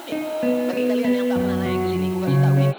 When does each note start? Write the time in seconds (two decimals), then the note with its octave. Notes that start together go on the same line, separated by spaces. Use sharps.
0.12 D#4
0.43 B3
0.73 B3
1.05 B3
1.36 F#2
1.66 F#3
1.96 F#3
2.27 C#3
2.57 C#4